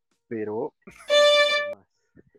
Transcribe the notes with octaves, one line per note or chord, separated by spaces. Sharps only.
D5